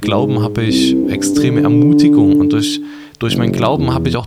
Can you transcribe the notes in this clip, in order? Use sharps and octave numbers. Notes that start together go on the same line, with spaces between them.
G#2
C2
G2
D3
F#1
E2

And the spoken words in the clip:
Glauben habe ich extreme Ermutigung. Und durch, durch meinen Glauben habe ich auch